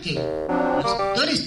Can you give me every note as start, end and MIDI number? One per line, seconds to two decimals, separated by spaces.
0.16 0.45 39
0.49 0.80 53
0.49 0.82 54
0.49 0.80 60
0.49 0.80 62
0.84 0.93 55
0.84 0.98 58
0.84 0.93 86
0.99 1.19 55
0.99 1.12 86